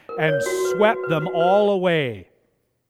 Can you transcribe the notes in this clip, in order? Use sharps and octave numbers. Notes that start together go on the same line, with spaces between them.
A#4
C#5
F#4
B4
F#4
B4
F#4
B4